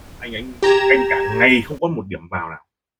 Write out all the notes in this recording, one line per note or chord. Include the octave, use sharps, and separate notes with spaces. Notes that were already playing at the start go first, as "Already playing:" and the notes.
G4 A#5 G#6 E7